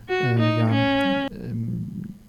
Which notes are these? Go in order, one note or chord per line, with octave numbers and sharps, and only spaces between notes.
F#4
D#4
C#4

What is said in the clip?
äh, ja, ähm,